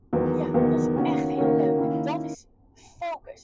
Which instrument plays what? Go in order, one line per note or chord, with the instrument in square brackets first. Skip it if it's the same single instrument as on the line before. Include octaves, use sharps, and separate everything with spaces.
[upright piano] E2 D#3 F#3 B3
E2 D#3 F#3 B3
D#3 A#3 C#4 F#4
D#3 A#3 C#4 F#4
D#3 A#3 C#4 E4